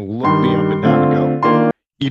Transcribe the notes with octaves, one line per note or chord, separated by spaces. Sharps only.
G2 D#3 G3 C6
D3 A3 C4 F4
D#3 A#3 D4 F4 C6